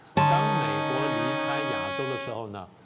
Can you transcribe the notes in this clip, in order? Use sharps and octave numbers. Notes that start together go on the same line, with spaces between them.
D3 D#3 C#4 D#4 A5 C6